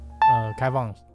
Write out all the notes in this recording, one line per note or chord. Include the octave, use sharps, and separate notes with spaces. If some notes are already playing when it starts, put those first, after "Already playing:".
A5